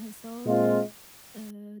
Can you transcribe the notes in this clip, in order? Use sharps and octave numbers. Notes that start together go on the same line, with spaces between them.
A#2 G#3 C4 F4